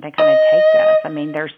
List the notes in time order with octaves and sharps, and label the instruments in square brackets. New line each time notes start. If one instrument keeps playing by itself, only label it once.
[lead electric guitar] D#5